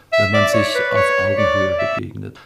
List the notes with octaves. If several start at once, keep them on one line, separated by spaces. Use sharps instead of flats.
E5
D5
C#5
B4
C#5
D5
E5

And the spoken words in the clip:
wenn man sich auf Augenhöhe begegnet.